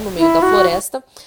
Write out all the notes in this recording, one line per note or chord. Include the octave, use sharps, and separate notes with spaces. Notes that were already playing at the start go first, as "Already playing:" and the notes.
E4
F#4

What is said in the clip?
no meio da floresta.